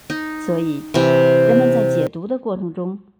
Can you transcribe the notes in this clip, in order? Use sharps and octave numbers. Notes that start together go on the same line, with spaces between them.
D#4
C3 E3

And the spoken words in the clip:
所以人们在解读的过程中